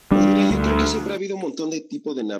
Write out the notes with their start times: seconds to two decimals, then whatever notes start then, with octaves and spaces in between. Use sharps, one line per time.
0.11 G3 D4
0.51 D2